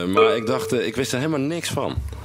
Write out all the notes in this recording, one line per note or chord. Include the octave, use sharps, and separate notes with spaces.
G#4 A4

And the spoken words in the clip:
eh, maar ik dacht, eh, ik wist er helemaal niks van.